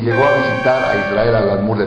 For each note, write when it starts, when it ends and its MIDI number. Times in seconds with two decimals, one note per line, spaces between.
0.11 0.61 72
0.11 1.37 73
0.11 1.37 79
0.82 1.74 74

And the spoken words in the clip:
llegó a visitar a Israel al Almur de